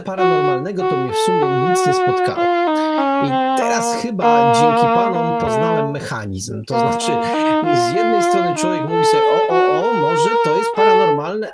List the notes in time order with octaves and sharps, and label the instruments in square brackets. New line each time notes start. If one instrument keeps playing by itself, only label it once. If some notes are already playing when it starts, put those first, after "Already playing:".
[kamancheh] F#4
F#4
A4
F#4
F4
D#4
C#4
C4
A#3
A#3
A#3
A3
A#3
A#3
D#4
F4
F4
D#4
A4
F#4
A#4
A4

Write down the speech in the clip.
paranormalnego to mnie w sumie nic nie spotkało. I teraz chyba dzięki panom poznałem mechanizm. To znaczy, z jednej strony człowiek mówi sobie, o, o, o, może to jest paranormalne,